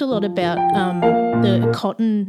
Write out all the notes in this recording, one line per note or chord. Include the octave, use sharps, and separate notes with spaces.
F3
F3
G5
F3
A#3 F5
A#2
A#3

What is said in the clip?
a lot about um, the cotton